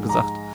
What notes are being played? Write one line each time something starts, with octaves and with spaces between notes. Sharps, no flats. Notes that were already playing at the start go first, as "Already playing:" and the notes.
Already playing: G#2 F3 G#3
A#5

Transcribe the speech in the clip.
gesagt,